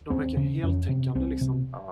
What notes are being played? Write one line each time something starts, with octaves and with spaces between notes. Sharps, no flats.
D#2 C4
C#3
F2 C#4
C3
C2 C4
C3